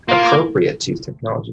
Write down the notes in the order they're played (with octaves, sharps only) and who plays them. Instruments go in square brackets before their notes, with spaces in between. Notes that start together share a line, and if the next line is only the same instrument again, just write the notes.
[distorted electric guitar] A#3 [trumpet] F4